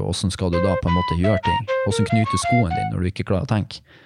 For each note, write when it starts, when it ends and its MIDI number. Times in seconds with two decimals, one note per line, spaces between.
0.53 0.79 72
0.87 1.12 83
1.24 1.38 76
1.43 1.58 82
1.68 1.88 72
1.90 2.06 70
2.09 2.25 77
2.25 2.41 85
2.43 2.60 77
2.70 2.86 78